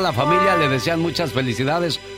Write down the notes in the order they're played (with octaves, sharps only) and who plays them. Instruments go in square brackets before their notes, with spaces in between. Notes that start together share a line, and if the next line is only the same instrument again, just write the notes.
[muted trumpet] D4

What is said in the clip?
la familia le desean muchas felicidades